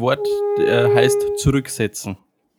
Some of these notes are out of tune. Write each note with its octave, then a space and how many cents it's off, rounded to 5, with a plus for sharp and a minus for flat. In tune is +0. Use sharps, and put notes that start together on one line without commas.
G#4 -25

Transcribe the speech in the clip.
Wort äh, heißt zurücksetzen.